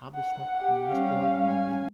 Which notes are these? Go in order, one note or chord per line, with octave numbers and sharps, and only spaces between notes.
F#5
G4 F#5
G3 C#4 F5
G#5